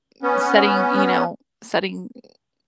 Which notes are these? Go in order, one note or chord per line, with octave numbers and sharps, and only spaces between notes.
B3 C#4